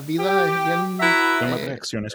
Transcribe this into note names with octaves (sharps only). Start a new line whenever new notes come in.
G4
E4 F#4 B4 E5 A#5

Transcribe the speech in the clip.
vida es bien Son más Eh, reacciones